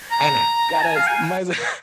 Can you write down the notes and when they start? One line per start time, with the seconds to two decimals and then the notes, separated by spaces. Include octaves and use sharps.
0.11 A#5
0.72 A#5
0.84 G#5
0.96 F5
1.07 G#5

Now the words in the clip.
China. Cara, mais,